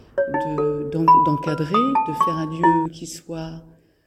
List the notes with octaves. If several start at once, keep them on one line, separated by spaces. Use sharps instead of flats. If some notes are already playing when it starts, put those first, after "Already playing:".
C#5
D#4
A4
B5
B4
D#6
A5
C#6
E4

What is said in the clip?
d'encadrer, de, faire un lieu qui soit